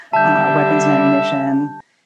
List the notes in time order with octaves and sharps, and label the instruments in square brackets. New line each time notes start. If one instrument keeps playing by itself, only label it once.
[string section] D3 G3 [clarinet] E5 [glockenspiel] A5 G6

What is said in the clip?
uh, weapons and ammunition.